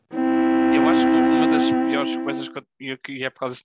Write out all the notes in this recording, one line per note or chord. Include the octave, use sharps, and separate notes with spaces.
C4 E4